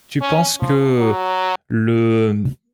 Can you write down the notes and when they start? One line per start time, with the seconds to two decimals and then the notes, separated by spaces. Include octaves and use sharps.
0.21 C#4
0.60 F3
0.98 F#3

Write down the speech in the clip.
Tu penses que le